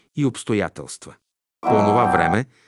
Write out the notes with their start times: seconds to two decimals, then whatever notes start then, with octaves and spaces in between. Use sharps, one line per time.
1.63 B2 F#3 E4 D6
2.02 D5 D#5 G5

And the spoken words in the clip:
и обстоятелства. По това време